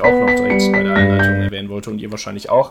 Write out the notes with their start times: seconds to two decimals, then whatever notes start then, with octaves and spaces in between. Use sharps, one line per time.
0.04 B3 B6
0.28 B6
0.50 G3 C#7
0.74 B6
0.96 G2 A#6
1.19 G6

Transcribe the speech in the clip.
auch noch direkt bei der Einleitung erwähnen wollte und ihr wahrscheinlich auch.